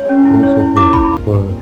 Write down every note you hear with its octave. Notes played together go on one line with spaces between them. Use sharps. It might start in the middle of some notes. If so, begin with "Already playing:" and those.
Already playing: C#5
C#4
E4
C#5
E4
E4 D6
E4 B5